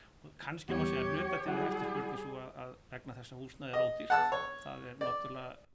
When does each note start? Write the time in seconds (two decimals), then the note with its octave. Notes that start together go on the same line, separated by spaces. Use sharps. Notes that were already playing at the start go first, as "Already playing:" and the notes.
0.69 E2 G3 G4 C#5
1.47 F#3 G3 E4 G#4 F#5
3.73 D#5
4.10 F#5 A5 E6
4.32 C#5
5.01 D5